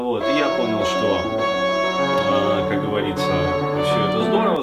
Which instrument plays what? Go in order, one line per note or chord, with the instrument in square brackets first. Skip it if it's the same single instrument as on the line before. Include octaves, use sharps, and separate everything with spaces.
[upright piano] E4 [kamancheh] C#5
[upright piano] E4
F#3
E4
[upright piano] F#3 [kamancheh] C#5
[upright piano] C#4
C#4
A2
[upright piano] F#3 [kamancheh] C#5
[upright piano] C#4
E4
F#3
C#3
F#3
C#4
F#3
D3
D3
D3
F#3
[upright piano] D3 [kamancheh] C#5
[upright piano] D3
D3
D3
[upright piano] F#3 [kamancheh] D5
[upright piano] F#3
F#3
A3
F#3